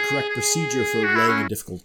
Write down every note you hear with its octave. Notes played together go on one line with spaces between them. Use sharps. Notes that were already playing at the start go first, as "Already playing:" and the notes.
Already playing: G#4
G#4
F#4
E4
C#4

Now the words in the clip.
correct procedure for laying a difficult